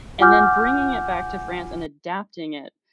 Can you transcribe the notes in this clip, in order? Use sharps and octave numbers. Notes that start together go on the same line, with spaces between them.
F4 F#5 G#5 D6 F6 G6